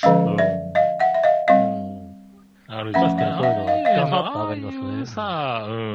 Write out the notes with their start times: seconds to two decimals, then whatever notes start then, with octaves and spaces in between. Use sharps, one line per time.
0.03 D3 F3 G#3 C#4 D#5 F5
0.38 D5 E5
0.75 D#5 F5
1.00 E5 F#5
1.15 E5
1.24 D#5 F5
1.48 G3 C4 D#5 F5
2.94 F3 A3 C#4 E5 F#5
3.18 E5 F#5
3.43 E5 F#5
3.67 D#5 F5
3.85 D#5 F5